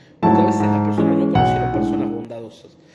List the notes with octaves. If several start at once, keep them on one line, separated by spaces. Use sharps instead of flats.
G#2 F#3 A3 E4 A5
G#2
E3 G#3 C#4
B1 F#5
A2 G#3 D4